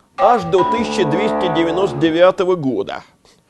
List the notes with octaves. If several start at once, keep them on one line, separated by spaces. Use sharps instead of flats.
C#5 G5 D6
D2 B5
F4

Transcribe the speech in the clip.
аж до 1299 года.